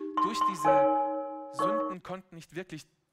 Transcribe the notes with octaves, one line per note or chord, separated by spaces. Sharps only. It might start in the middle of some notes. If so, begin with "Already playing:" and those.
Already playing: D#4 G4
C6
C6
D#4 A#4 C#5 G#5
D#4 A#4 C#5 C#6